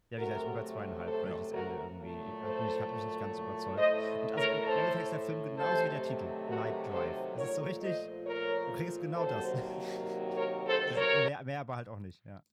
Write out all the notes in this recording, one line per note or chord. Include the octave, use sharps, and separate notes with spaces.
C3 F#3 A3 F#4 A#4
A4 C5
F#4 A#4
A#2 F#3 A3
A4 C5
A2 A3 C5 D#5
A#4 C#5
A4 C5
C3 D#3 F#3 A3 A4 C5
F#4 A#4
A4 C5
A#2 F3 A3 A#4 C#5
C5 D#5
A#4 C#5
C3 D#3 F#3 A#3 A4 C5
A#4 C#5
A4 C5
C3 F#3 A#4 C#5